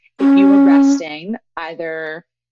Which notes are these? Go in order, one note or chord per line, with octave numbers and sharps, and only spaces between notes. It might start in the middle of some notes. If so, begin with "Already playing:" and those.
C#4